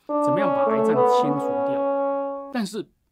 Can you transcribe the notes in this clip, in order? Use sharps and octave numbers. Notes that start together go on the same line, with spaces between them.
D4
C#4
A3
B3
C#4